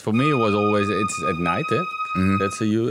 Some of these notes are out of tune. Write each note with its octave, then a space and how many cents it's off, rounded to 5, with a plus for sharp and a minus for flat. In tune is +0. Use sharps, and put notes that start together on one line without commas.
D#6 -15
D#6 +20